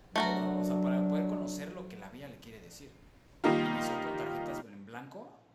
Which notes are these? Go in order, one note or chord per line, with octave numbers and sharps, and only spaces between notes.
F#3 A3 D4 F#4 A#4
D#3 G3 A#3 D#4 F4